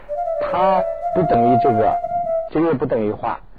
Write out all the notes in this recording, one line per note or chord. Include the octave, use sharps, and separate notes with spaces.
D5
F5
E5
D5
C#5
D5
E5
F5
E5
F5
F5
E5
F5
E5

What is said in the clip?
它不等于这个，这个不等于花，